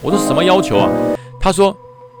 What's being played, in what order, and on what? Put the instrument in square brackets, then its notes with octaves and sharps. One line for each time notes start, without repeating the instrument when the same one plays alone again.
[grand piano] D#3 G#3 C4 [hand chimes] D#5 F5
[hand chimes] D5 E5
[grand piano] A#2 G3 B3 D#4 [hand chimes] C5 D5
[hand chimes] D5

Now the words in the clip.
我说什么要求啊？他说